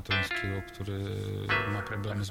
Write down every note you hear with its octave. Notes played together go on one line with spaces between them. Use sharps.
C4 D4 B4 E5 G5 A5
E4 F4
F#3 A3 A#3 B4 E5